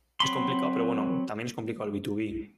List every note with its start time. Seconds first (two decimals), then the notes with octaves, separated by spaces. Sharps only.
0.20 F#3 C4 B5 C6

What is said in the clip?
es complicado, pero bueno, también es complicado el B2B.